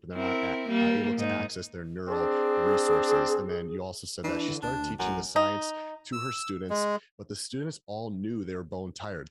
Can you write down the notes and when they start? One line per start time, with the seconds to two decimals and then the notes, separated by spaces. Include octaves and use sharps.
0.14 C4 E4 A#4
0.68 G3 A#3
1.16 G#2 D#4
2.08 C4 D4 G#4
4.24 E3 D4
4.48 D3
4.63 D2 D4
4.99 A1 F#2
5.36 D#4
6.13 E6
6.70 G#3